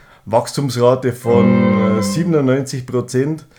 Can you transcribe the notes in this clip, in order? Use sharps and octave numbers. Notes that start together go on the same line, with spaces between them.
G2 C5